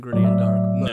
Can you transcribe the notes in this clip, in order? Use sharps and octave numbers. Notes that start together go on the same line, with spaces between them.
A2 F#3 D5
E5